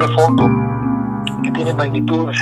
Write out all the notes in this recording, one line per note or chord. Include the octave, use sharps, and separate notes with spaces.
C#2 G4 D7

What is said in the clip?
de fondo que tiene magnitudes